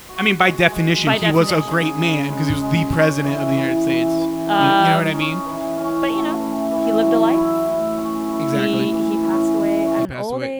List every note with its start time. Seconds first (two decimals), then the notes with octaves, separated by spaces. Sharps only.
0.09 F#4
0.40 G#3
0.71 G#3
1.03 D#4
1.34 G#4
1.65 C#3
1.98 C#3
2.29 G#3
2.61 G#3
2.92 C#4
3.23 E3
3.55 E3
3.87 E3
4.18 E3
4.50 D#4
4.82 D#4
5.14 C#4
5.46 E3
5.77 C#4
6.08 A3
6.40 E3
6.71 E3
7.02 F#3
7.35 E4
7.66 A2
7.97 C#4
8.29 E4
8.61 A2
8.92 E3
9.24 C#4
9.55 E3
9.87 C#4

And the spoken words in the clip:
I mean, by definition, By he was a great man because he was the president of the United States. You- you, know what I Um, mean? But you know, he lived a life. Exactly. He, he passed away at He an passed old away.